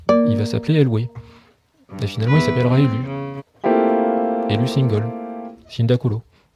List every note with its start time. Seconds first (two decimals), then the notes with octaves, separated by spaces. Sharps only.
0.09 A#3 D5
1.89 G2
2.27 E2 B4
2.69 C4
3.06 C#3
3.64 A3 A#3 C4 E4 F4 G4